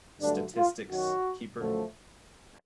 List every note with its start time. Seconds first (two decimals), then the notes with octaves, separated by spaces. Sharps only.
0.20 G2 D3 F#3 A3 D4
0.55 F4
0.89 F#2 D#3 F#3 F#4
1.58 F#2 D3 F3 A3